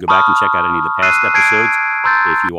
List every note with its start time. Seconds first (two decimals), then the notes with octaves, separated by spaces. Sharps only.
0.08 A5 B5 C#6 D#6 F6
1.02 E6 F#6 C7 D#7
1.34 A5 G#6 C7 D7
2.04 A#5 C6 E6 G6 A6